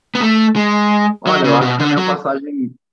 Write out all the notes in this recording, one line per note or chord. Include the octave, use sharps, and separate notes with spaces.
B3
A3
G#3
F#3
C#3
B2
D3
F#3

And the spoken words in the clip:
Olha, eu acho que a minha passagem